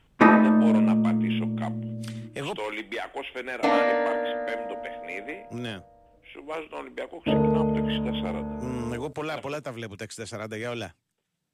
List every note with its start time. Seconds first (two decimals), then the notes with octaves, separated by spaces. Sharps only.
0.21 A#2 A3 D#4 B4 D#5 A5
3.63 A#3 B3 D4 D#4
7.26 D2 D4 A#4 D#5